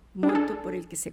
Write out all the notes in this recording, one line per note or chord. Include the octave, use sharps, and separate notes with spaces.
D4
G#4
A4